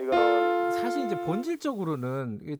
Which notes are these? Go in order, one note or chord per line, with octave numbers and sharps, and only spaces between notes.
F4 A4